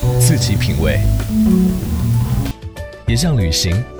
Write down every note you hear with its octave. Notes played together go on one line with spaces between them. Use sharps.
B2
E2
G#3
G#1
C4
A3
F#3
D3
D#2
A#2
C2
C#3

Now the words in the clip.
自己品味；也像旅行，